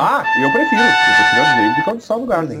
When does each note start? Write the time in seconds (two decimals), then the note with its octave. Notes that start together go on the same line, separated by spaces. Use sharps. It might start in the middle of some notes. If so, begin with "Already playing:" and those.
0.24 A5
0.77 F#5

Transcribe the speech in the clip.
Ah, eu prefiro. Eu prefiro o Slave do que o Soundgarden.